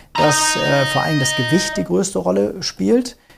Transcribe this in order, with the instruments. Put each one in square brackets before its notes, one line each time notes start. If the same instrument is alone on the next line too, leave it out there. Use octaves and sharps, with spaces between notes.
[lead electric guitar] D#5 A#5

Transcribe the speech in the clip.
dass äh, vor allem das Gewicht die größte Rolle spielt,